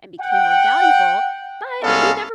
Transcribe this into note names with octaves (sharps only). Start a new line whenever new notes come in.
F#5 G5
C2 G#3 B3 C#4 A4 F5